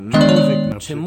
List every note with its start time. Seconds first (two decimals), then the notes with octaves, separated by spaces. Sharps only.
0.13 D#3 G#3 B3 D4 D#5
0.21 D5
0.29 C#5
0.36 D5